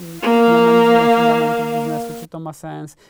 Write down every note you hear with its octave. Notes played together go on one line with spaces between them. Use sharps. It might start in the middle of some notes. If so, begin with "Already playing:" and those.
A#3 F5